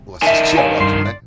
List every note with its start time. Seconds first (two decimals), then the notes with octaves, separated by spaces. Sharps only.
0.22 D#3 D4 E5 G#5
0.57 C#5 F5 G#5
0.80 G2 C6 C7
1.05 D5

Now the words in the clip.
Ou assistir é ótimo, né?